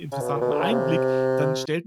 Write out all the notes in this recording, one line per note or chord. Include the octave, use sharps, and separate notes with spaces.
C#3
B2
A#2
B2
D3
C#3
C3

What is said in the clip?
interessanten Einblick, dann stellt